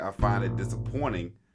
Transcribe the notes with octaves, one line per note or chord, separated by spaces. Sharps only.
G#1 A#2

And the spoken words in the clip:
I find it disappointing